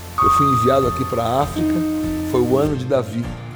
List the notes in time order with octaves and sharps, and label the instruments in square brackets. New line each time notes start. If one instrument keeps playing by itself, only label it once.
[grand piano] C#6 [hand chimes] D#6
[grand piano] D#4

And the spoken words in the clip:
eu fui enviado aqui para a África, foi o ano de Davi,